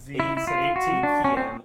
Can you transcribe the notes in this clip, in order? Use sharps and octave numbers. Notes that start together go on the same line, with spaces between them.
E4
E4
F4
F#4
D4
C#4
C4